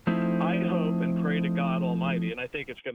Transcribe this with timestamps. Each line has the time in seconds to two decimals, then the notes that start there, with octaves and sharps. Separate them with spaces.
0.07 F3 A3 C4 D#4 E4